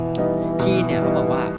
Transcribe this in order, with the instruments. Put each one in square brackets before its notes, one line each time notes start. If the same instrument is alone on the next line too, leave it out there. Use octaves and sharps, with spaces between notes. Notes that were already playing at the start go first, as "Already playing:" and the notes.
Already playing: [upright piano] B2 [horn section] E3
[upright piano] G3 B3 D#4
B2
G3 B3 D#4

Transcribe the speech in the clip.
คีย์เนี่ยเขาบอกว่า